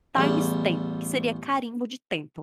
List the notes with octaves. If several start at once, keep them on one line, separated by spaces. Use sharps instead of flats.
A1 E2 G3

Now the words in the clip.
timestamp, que seria carimbo de tempo.